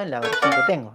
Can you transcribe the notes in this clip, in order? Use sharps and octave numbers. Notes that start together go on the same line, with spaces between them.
A3 C#5
B4
C#4 F#4 A4 D5
F5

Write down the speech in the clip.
en la versión que tengo.